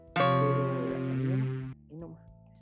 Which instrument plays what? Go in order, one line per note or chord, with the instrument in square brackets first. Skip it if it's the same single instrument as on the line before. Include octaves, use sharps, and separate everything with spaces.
[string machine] C3 [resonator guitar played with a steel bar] F3 C#5